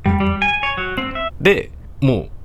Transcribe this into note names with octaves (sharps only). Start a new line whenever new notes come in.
G3
G3
G#5
C#5
F#3
C4
E5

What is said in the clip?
うんでも